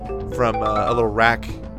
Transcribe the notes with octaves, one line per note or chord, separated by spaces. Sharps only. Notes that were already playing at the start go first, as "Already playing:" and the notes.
Already playing: F#5
G4
B4
B4 G5
D6
F#5 E6
D6